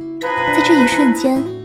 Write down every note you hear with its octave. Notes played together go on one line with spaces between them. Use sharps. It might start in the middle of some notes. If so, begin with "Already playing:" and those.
F3 D4 D#4 G#4 B4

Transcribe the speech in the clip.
在这一瞬间，